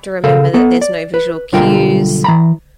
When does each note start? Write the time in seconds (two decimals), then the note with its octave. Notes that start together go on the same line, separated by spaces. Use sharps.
0.24 C#3 A4 A#4 F5
0.54 B3 A4
0.82 D5
1.14 B4
1.53 B1 D3 G3 F4 A#4 G5
2.24 E3 A#5 B5